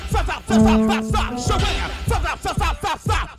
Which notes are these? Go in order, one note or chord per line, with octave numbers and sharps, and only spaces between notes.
A3
B3